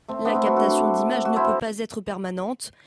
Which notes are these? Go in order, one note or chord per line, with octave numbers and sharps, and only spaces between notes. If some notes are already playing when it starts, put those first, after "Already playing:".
A3 C4
B3 D4
C4 E4
D4 F#4
F#4 A4
F#4
C4 E4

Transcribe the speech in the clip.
La captation d'images ne peut pas être permanente,